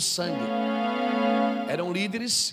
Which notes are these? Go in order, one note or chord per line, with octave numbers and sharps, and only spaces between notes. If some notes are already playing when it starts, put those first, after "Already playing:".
A3 B3 C#4 F5